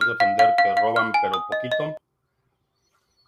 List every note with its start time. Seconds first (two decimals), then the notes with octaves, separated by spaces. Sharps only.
0.01 F6
0.20 F5
0.39 F5
0.58 F5
0.77 F5
0.96 F6
1.14 G#5
1.34 D#6
1.52 D#5
1.72 D#5